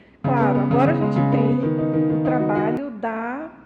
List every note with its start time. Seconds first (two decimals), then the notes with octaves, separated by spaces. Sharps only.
0.24 C#3
0.40 B3
0.55 B3
0.71 C#3
0.86 C#3
1.01 G#3
1.16 C#3
1.32 B3
1.47 B3
1.63 D#3
1.79 D#4
1.93 D#3
2.10 D#3
2.25 D#4
2.39 F#4
2.55 F#4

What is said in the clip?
Claro, agora a gente tem o trabalho da